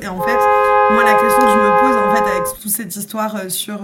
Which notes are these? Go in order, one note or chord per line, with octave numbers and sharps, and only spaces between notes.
G#4 C5 G#5